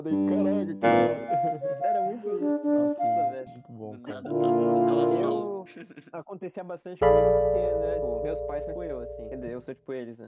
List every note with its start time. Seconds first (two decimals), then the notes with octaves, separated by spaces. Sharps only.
0.10 G2
0.83 G#1 A#2
1.28 F5
1.62 C#5
1.81 F5
2.24 G#4
2.40 D4
2.63 D4
2.99 F5
4.28 A#2 D3 A#3 E4 F4
7.01 A#1 G#4 A4 D5 F5 B5